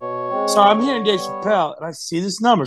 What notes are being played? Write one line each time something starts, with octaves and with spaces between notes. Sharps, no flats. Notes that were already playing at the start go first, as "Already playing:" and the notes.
Already playing: B2 C#5
G#3 C4
D3
G3 B3